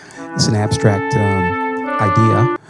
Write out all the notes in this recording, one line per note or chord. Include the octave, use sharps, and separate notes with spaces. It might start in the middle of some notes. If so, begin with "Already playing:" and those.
E3 C#4
A4
C4
D4 C#5
F4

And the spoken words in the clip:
It's an abstract um, idea,